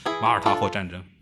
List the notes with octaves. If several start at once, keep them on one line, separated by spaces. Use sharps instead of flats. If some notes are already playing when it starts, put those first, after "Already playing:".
E3 E4 G#4
E3
D4 F4 A4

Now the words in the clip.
：“马耳他或战争。”